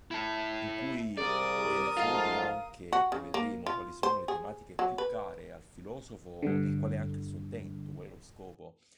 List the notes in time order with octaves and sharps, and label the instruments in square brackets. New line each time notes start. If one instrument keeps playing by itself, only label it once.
[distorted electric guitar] E4 A5 [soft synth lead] E5
[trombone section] C2 [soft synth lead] G#4 [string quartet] A#4 D#6 [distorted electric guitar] D5
[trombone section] G#2 F3 A3 [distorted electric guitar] F4 [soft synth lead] F5
[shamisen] F#4
C#3
A#3
F4
C5
G#4
F#3
B4
[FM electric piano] G2 D3